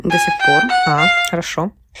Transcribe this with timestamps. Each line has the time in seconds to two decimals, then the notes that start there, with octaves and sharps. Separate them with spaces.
0.10 G#5
0.40 G5
0.70 F#5
0.99 F5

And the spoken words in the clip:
До сих пор. А, хорошо.